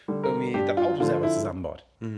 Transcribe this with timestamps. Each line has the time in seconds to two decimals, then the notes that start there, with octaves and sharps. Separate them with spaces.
0.08 D3 G3
0.24 A#4
0.54 G2 G4
0.77 F4
1.00 D3 F3 F4
1.23 E4